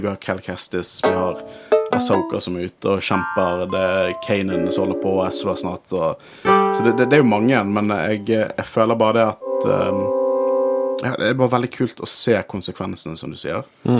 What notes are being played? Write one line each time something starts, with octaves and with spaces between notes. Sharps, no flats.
A3 C#4 D#4
A4 D#5
B3
E4 A#5
A5 A#5 C6 D6 F6 G6
E5 C6
C#4 D4 F4 G#4 C#5 D5
G3 G4 A4
C4 C#4 G4 B4 C5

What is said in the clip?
Vi har Cal Kestis, vi har Asoka som er ute og kjemper, det er Kanan som holder på, Ezra snart og Så det, det, det er jo mange, men jeg, jeg føler bare det at um, ja, Det er bare veldig kult å se konsekvensene, som du sier.